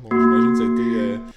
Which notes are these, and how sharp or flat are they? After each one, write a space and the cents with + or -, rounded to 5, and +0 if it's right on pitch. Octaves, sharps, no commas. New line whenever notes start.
A#3 +0 F#4 +0